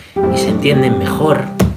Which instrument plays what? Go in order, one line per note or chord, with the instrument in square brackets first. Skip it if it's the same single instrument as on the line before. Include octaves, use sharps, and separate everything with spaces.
[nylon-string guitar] G4
A2 E3 G3 C4 E4
A3 D4
A2 E3 G3 C4
C3 G3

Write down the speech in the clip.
y se entienden mejor.